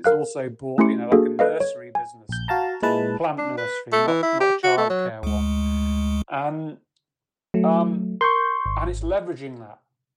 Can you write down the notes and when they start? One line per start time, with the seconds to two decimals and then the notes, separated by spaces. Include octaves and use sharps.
0.04 A#4 F5 F#6
0.78 A3 C#4 E4 G4 C6 C#7
1.12 A#3 D4 F#4 G#4 A4
1.39 A4 B4 D#5 F5
1.60 C#5
1.95 G#5
2.29 A#1 G6
2.48 F#4 F5 A5 A#5
2.83 A#2 G#3 E4 B4 A5
3.38 D4
3.58 B4
3.92 A3
4.07 E3
4.23 E4
4.40 G4
4.63 F#4
4.78 A3
4.90 F#3
5.23 D2 G#3
7.54 F#3 A3
8.21 A#4 C6 C#6 G6
8.66 G#1